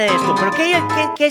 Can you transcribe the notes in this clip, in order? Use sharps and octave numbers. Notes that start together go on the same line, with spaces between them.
A#3 C4 F4 G#4 C#5 B5
G3 B3
D#4 F4 G#4 D5
D5
G#2 B4 G#5
E4 A4 B4